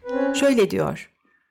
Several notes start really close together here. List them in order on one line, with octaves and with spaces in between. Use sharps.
B4 C4 C#4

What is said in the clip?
Şöyle diyor.